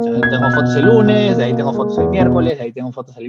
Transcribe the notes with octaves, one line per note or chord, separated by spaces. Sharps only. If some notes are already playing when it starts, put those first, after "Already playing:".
Already playing: A#3
B2
G#6
B2 E6
F#6
B2
B2 F#6
B2
A#3
A#3
G#3
E2
B2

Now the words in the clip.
tengo fotos el lunes, de ahí tengo fotos el miércoles, de ahí tengo fotos el